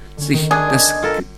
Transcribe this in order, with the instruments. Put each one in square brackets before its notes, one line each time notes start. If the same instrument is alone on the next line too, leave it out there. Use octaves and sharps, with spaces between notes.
[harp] D3 C#4
D#3
[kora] D4 [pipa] G#4 [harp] E5 B5 C6
[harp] D5 D#5 A5
[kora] F4 A4 A#4 [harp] F5 C6 F6